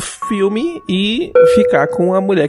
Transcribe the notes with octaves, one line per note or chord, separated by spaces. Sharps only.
C#6
B4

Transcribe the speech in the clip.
filme e ficar com a mulher